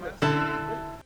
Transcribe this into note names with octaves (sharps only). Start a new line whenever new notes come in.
D3 E4 A4 E5 A5